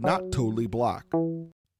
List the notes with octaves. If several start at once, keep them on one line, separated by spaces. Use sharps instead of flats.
F#3
E3